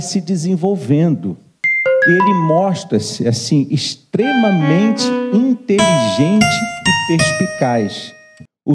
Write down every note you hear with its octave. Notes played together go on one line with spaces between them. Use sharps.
C7
C5
G#6
B5
G5
C#4
B3
E4
F5
A#5
D#5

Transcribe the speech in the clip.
se desenvolvendo. Ele mostra-se assim extremamente inteligente e perspicaz. O